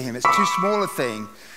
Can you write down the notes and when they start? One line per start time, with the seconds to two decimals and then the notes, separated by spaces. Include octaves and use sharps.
0.25 B5 C#6 D6 E6 B6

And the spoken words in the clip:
Him. It's too small a thing